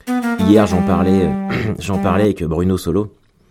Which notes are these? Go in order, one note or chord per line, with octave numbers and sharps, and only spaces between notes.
B3
A#3
A3
G#3
G3
G3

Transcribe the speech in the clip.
Hier, j'en parlais, j'en parlais avec Bruno Solo,